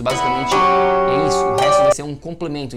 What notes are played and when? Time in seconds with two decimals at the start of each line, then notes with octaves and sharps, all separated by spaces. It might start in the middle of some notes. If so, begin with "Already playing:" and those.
0.10 B3 E4
0.51 F#3 C#4 G4
1.58 D5 G5